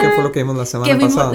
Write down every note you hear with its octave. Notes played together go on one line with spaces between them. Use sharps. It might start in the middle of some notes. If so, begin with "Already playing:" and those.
Already playing: G#4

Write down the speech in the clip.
¿Qué fue lo que vimos la semana pasada?